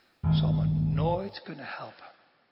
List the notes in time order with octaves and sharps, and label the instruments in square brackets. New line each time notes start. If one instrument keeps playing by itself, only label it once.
[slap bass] D#1 G#1 G2 A#2